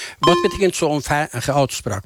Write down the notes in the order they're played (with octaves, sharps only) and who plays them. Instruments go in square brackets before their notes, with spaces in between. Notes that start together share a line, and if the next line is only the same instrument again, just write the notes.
[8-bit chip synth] F4 C6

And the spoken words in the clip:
Wat betekent zo'n uitspraak?